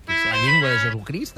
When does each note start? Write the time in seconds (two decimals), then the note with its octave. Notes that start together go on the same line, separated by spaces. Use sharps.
0.09 E4
0.33 C5
0.47 B5
0.62 C#4